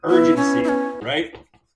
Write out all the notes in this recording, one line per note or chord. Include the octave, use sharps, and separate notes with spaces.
B3 E4 B4
C#4
E4
C#4